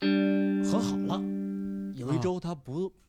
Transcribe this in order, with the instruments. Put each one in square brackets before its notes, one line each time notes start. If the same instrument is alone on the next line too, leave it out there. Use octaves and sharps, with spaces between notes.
[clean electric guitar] G3 D4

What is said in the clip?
和好了。有一周他不